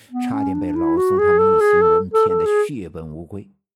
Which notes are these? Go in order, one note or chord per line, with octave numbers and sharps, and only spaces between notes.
B3
C#4
D4
E4
F#4
G#4
A4
G#4
A4
A4
A4
G#4